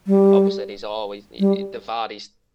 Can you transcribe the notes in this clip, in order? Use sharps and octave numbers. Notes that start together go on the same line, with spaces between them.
G3
G3